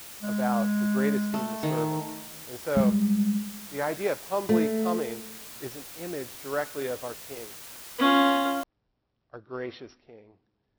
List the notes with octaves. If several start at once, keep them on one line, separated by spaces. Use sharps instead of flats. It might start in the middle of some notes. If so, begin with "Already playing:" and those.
G#3
A3
D#3
G3 G#3
A3
C#4 F4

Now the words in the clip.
about the greatest being the servant. And so the idea of humbly coming is an image directly of our King, our gracious King.